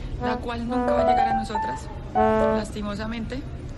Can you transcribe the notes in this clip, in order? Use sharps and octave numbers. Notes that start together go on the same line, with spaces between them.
B3
B3
D5
E5
F#5
G5
G5
A5
A3 F#5
D5